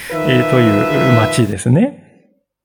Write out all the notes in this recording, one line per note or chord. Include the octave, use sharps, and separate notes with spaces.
D#3 F3 B4 E5